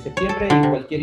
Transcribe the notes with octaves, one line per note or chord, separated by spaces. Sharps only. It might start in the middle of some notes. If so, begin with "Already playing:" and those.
C#5
A4
D3
C3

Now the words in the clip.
septiembre, y cualquier